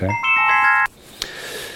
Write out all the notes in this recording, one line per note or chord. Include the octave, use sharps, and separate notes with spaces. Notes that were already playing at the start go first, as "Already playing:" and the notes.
A#5 C7
C6 E6 C#7 E7 G7
G#5 A5 E6 A#6 C#7 E7
G#5 C6 G#6 B6 C7
F6 G#6 A#6